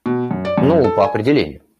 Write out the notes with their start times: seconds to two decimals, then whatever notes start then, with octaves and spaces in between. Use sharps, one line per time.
0.06 B2
0.31 F#2
0.45 D5
0.58 F#2
0.84 A4
1.04 G#5